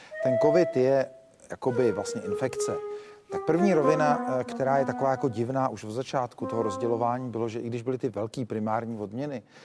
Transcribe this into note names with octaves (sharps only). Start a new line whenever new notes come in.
D#5
E5
B4
A#4
A#4
A4
G#4
G#4
G4
F4
C4
B3
A#3
B3
C4